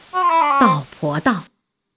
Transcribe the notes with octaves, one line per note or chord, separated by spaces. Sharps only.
F#4
F4
E4
D4
C#4
C4